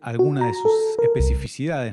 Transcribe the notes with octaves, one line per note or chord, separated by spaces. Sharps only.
F#4
A#5
A4
A#4
C2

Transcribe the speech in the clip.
alguna de sus especificidades,